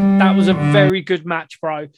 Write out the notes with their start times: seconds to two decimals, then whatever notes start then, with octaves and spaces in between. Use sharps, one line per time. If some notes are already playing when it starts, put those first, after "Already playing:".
Already playing: G3
0.55 D3